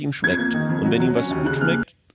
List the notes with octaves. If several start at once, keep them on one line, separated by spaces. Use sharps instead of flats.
F2 G#6
A#3
D#3
F2
F#3
F#3
C#4
D#2
C#3 F#6
A#3 F6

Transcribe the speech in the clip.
ihm schmeckt. Und wenn ihm was gut schmeckt,